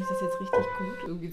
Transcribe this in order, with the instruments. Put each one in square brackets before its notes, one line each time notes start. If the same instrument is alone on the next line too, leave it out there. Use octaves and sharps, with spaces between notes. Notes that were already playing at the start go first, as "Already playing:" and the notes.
Already playing: [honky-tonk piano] C5
B4